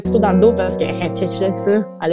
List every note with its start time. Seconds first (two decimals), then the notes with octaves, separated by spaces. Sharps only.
0.05 E2 B2 F#3
0.28 A#4 C#5
0.82 A2 A#3 C4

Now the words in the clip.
couteau dans le dos parce que hey, check, check ça, elle